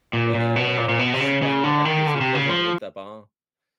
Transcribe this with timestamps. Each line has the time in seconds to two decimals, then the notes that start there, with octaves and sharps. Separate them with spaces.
0.13 A#2
0.35 A#2
0.56 B2
0.77 A#2
0.89 A#2
0.99 B2
1.13 C3
1.20 C#3
1.42 C#3
1.64 D3
1.85 D#3
2.07 D3
2.15 C#3
2.21 C3
2.35 C#3
2.49 F3